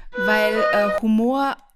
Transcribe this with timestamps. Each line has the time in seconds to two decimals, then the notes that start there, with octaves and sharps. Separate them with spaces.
0.15 B4
0.58 D#5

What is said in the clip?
weil äh, Humor